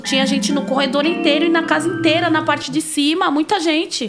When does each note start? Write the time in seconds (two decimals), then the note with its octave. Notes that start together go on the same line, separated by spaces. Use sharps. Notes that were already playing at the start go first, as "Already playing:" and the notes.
0.04 F#3 G#3 A3 B3
0.50 F4 G4 D5 A5
1.02 A#3 C4 D4 E4 A#4 F5
1.63 C3 D#4 G6
1.83 A#2 E4 G6